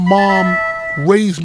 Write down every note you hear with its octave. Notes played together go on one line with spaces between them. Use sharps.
B5
A5
E5